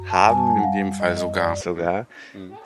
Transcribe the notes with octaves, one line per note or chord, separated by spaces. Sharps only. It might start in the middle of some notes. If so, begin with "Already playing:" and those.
Already playing: F#2
A5
G3 G#5
A5
G#5
F#5
G3 F5
F#2 D#5
D#5
F#2 D5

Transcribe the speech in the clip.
Haben In dem Fall sogar. sogar,